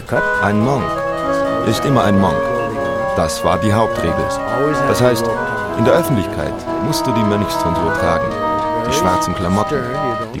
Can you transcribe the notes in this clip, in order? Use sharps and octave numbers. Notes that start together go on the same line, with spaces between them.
G#3 B4
G#3
E3
E3 D#5
C#5
E3
D#5
C#4
C#5
E3 D#5
E3 D#5
C#3 C#5
C#3
A#3
C#3
A#2 C#5
G3
A#3
A#2
A#2
A#2
D#5
G3 C#5
C#4
D#5
C#4
B2 C#5
A#3 D#5
B2 C#5
G#3 B4
B2
E4
B2
B2
B2
B2
E3 E4
D#4
G#3
E3
D#4
E3
B4
A#3 C#5
A#3
D#5
D#4
A#3 D#5
D#4
E3
E3
G3
C#3
G3